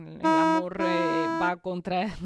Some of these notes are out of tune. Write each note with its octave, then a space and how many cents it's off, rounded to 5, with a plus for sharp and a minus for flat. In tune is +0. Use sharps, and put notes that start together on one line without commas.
E4 -45
E4 -5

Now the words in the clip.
el amor eh, va contra,